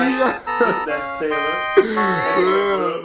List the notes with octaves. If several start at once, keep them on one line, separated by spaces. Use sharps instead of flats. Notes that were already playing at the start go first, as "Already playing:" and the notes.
G#4 A5 D#6
B3 A4 A#5 E6
C#4 F5
D#5 G5 C6
F#4 A4 C#5
E5 C6 C#6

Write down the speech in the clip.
A. Yeah. Suit that's tailored. Make it For look real. good.